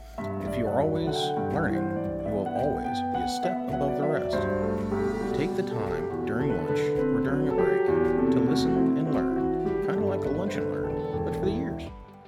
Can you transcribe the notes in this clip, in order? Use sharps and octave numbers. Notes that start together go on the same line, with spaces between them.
G2 E5
G2 D5
F#5
F#3 E5
D3 F#5
G5
F#5
G2 G5
F#5
E3
C5
G2 D5
D5
B3 E5
F#5
B3 G5
B3 G5
B3 F#5
B3 E5
F#3 F#5
D5
F#3 E5
D5
G2 C5
A3 A4
B1 G4
G4
G3 F#4
B2 G4
A4
B1
G4
E2 F#4
D3 A4
B4
A4
D3 B4
C4 B4
F#3
A4
F#3 G4
E2 G4
C3 A4
A3 F#4
F#4
C4 E4
C4 F#4
E4
E3 F#4
G3 G4
G4
G1 A4
A4
G1 B4
C5
D3 B4
E1 A4
E1
E1 E4